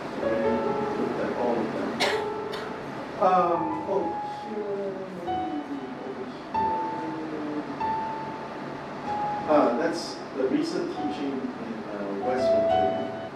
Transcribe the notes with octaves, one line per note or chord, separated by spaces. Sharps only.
C#5
A4
G#4
G#4
A4
G#5
A5
B5
G#5
F#5
A5
A5
G#5
G#5
F#5
F#5
E5
E5
F#5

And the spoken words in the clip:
already looked at all of them. Um, oh, here, over here. Uh, that's the recent teaching in uh, West Virginia.